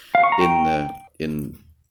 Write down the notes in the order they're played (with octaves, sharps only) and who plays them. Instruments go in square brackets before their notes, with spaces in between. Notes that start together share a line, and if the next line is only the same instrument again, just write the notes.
[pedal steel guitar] F5
C#6
A#5
G5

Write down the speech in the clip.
in uh, in